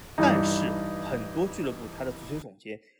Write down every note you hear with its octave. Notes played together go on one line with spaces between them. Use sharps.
G2 E3 G3 D#4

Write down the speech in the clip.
但是很多俱乐部他的足球总监，